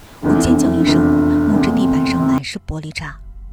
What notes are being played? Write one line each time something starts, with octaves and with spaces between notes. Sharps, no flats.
F1 E2 C3 D4
E4
D4
E4
D4
F1 E2 C3
F1 E2 C3 D4
C4
A#3
C4
C3